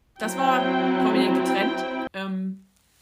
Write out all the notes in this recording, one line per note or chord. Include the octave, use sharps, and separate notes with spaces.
F#3 C4 E4 G5
G5
C4 E4